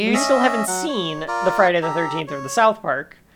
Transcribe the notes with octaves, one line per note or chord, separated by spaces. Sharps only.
C#4 D#5 E5
F#3 F#5
C#5
F4 A#4 D5
G4 A4 A#5
C#5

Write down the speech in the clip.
still, we still haven't seen the Friday the Thirteenth or the South Park.